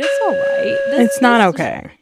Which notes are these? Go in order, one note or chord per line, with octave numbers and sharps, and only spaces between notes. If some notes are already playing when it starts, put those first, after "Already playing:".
C#5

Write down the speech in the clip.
It's all right. This- it's not okay.